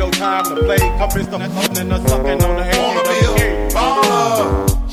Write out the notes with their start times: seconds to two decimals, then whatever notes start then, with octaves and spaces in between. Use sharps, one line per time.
0.24 D#6
0.40 D#6
0.56 A#4
0.81 A5
1.00 G5
2.05 C3
2.24 C#3
2.39 F3
2.72 B3
2.95 C5
3.28 G#2
3.80 E3
3.96 G#4
4.37 G2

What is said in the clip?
no time to play. Come in the and the sucking on the Wanna be a baller,